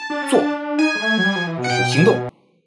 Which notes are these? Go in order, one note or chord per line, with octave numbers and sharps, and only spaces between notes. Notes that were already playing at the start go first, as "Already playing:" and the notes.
Already playing: A5
D4
C#4
D4
D#4 G#5
G#3
A3
F#3
G3
F3
E3
B2
F#5
G5
G#5